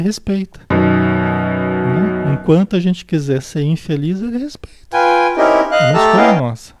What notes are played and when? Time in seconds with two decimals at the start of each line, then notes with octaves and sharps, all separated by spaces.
0.70 F#2 B2 D#3 B3
4.93 F4 B4 G5 G#5
5.37 C4 C#4 D#4 E4 G4 A#4
5.71 D#5 F5 F#6
5.94 A3 G4 A4 A5 A#5 E6
6.17 B3 C#4 E4 D#5 F5 G5